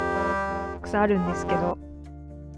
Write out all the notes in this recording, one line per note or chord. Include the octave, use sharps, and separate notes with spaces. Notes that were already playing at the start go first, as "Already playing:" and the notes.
Already playing: F2 G4
G3
F2
F2
F2 G#4
F4
G4
G3 G4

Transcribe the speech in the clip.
たくさんあるんですけど、